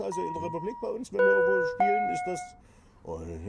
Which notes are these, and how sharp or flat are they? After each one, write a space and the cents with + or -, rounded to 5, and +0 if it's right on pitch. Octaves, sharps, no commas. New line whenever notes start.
A#5 +40
B4 +0
F#5 -40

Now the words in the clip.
Also in der Republik bei uns, wenn wir irgendwo spielen, ist das?